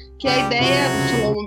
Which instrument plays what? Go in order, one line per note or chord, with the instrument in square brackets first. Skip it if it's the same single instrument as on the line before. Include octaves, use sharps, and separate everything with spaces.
[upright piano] C#2 [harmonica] G3 G4
[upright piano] C3 F3 [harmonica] F#3 F#4
[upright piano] C#2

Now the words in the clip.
que é a ideia do Shalom